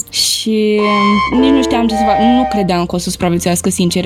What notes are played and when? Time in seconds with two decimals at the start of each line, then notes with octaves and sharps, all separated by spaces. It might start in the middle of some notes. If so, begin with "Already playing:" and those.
0.80 C6 C#6
1.35 E4 A4
1.90 D#5 G5